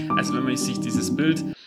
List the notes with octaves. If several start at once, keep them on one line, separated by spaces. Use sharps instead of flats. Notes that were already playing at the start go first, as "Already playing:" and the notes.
Already playing: D#3
G3 D6
D4
D4
G3
D#3
F#2
F#2
D#3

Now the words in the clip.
Also wenn man sich dieses Bild